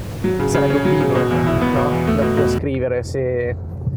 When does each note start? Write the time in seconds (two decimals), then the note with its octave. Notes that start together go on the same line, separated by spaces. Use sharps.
0.24 F#3
0.39 C#3
0.54 C#3
0.70 C#4
0.85 F#3
1.00 C#3
1.15 B2
1.31 E2
1.47 E4
1.61 B3
1.76 B2
1.92 E2
2.07 A3
2.22 B2
2.37 B2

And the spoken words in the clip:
sarebbe un libro, no? Da poter scrivere se